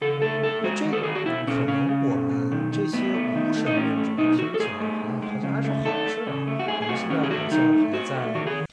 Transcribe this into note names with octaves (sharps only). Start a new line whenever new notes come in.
C#3 A4
A3 A4
A2 A4
G#3 F#4
D#3
A4
D#3 G#4
F#4
B2 E4
B2 C#4
C#3 C#4
C#3
B2
B2
D#3
D#3
A2 B3
A3
D#3
A3
D#4
A2 C#4
A3
B2 D#4
A3 F#4
A4
A2 G#4
A3
A2
G#3
C#3
A3
D#3 A4
A3
C#3
A3
F#4
A2 G#4
G#4
A2 F#4
D#3 C#4
G#4
A3 F#4
D#3 D#4
A3
A2 F#4
A3
D#3 F#4
G#4